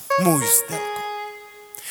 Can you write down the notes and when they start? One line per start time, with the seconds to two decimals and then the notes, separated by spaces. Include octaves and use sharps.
0.10 C#5
0.41 A#4
0.72 G#4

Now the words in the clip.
muistelko.